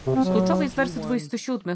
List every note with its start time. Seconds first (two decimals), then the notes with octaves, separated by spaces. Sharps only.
0.07 C3
0.16 C4
0.24 F#3